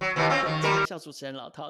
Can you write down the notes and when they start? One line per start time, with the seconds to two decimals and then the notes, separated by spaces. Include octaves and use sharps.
0.01 F#3
0.16 D#2 C3 E3
0.30 C4 C#4 F4
0.46 D#3
0.63 D#3 G3 A#4